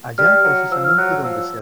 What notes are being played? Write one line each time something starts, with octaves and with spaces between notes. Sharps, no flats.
G3 F6
F#3
F3 E6
F6
F#3 F#6
E6
F3 E6